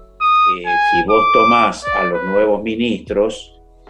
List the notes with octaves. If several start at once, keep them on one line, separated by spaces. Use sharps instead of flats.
D#6
G#5
D6
D5
B4